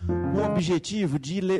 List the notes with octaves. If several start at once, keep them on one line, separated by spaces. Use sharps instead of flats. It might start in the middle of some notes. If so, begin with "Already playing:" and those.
Already playing: F2
F3
C#3
G#3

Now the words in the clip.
com o objetivo de